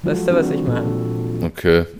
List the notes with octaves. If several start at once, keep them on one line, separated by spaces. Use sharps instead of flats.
F3 F#3 G#3 F4 F#4 A4
E3 C4 D4 F#4 G4
A#2 A4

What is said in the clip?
Weißt du, was ich meine? Okay.